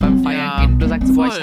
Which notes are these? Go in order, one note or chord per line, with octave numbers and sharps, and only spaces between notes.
F#3 C4
B1
A#3
C4